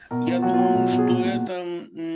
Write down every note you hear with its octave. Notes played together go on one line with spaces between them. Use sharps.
B2 A#4
B2 F4
F#3 F#4
F4
F#3
F#4
B2
B2
G#4
A#2 F#4
A#2